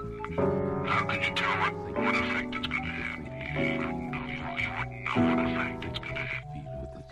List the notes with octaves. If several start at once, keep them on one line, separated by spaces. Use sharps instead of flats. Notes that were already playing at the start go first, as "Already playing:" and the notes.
Already playing: C#3
F#2 C#3 G3 D4
B2 A3 D4
B2 G3 C#4 E4
E2 B2 G3 B3 E4